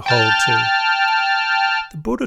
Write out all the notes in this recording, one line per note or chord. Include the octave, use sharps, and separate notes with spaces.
G5 A5 F6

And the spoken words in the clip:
hold to. The Buddha